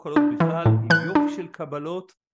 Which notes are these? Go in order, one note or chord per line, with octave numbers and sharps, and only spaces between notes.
D4
E3
A2
E3 F#6
D4